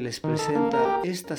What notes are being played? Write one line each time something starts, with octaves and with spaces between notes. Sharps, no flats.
D#3
A4
A#3
A#4
G4